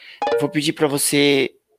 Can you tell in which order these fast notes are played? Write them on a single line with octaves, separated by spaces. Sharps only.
G#5 D5 A#4